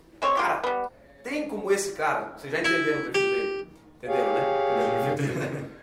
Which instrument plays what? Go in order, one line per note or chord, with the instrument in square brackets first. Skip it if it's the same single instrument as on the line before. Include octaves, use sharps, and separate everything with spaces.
[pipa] G#3 C4 C#5
C#3 F4 G4
G3 B3
[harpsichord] E4
G4
[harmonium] G4 G#4 C#5 F5